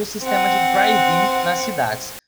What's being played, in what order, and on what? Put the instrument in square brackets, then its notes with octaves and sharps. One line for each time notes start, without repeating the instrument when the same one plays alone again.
[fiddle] C4 F#5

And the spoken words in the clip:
o sistema de drive-in nas cidades